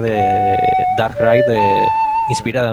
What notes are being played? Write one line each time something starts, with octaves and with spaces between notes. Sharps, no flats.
F#5
D5
A5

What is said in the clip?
de Dark Ride inspirada